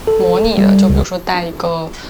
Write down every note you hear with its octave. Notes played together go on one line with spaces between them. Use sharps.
A4
G3
C#2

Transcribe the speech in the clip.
模拟的，就比如说戴一个